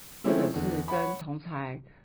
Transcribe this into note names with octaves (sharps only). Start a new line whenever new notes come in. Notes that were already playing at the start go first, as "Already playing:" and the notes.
F3 G#3 A3 C4 C#4 E4
E2 D3
C#5 F#5 B5